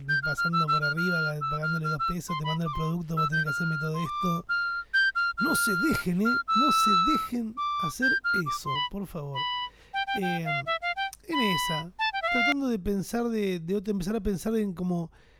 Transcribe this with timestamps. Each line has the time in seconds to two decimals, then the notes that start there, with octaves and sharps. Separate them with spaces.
0.09 G6
0.23 F6
0.38 F6
0.53 E6
0.68 E6
0.82 F6
0.97 F6
1.41 E6
1.62 F6
1.84 F6
1.99 E6
2.29 C6
2.44 B5
2.66 D6
2.73 C6
3.17 E6
3.32 G6
3.46 F6
3.94 C6
4.06 D6
4.49 F6
4.94 G6
5.15 F6
5.38 F6
6.25 F6
6.48 E6
7.57 D6
8.02 G6
8.24 F6
8.46 D6
8.65 C6
8.75 B5
9.34 B5
9.93 G5
10.07 G5
10.22 G5
10.45 F5
10.66 E5
10.82 F5
10.96 G5
11.33 B5
11.99 A5
12.13 G5
12.22 E5
12.28 F5